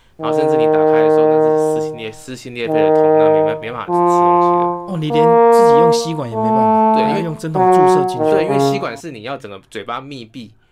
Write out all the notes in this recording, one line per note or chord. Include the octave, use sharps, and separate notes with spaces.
D#3
D#3
F3
A#3
A3
F#3
D#3
C#3